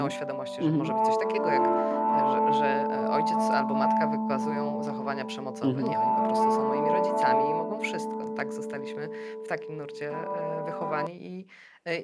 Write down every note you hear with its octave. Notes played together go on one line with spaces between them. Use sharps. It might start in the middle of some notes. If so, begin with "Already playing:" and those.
Already playing: G3 B3
A3
A3
G3
D4 F4
C4 E4
F4
C4 E4
B3 D4
A3 C4
A3
A3
A3
G3
A3
G3 B3
G3 A3
A3
G3 B3
B3 D4
G3 B3
A3
A3
G3 B3
G3 B3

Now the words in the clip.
miało świadomości, że Mhm. może być coś takiego, jak e, że, że ojciec albo matka wykazują zachowania przemocowe. Mhm. Nie, oni po prostu są moimi rodzicami i mogą wszystko. Tak zostaliśmy w takim nurcie wychowani i,